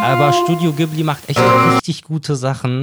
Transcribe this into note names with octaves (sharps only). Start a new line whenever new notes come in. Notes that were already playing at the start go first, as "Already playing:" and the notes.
Already playing: F4
A#2 F#3 C4